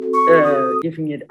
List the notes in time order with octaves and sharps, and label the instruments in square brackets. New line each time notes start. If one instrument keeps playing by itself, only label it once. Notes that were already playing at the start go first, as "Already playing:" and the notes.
Already playing: [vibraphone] C4 F#4 A4
[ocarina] C#6
D#6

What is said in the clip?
äh, definiert.